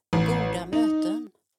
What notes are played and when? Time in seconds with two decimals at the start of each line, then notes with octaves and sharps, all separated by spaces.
0.13 A1
0.73 D#4